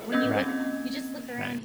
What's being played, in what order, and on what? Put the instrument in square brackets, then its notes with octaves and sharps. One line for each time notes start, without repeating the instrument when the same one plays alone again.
[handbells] A#3 C4 C#4 D#5 G#6